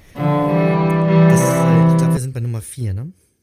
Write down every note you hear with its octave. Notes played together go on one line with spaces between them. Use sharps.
D3 F3
E3 G3
E3 G3
C3 E3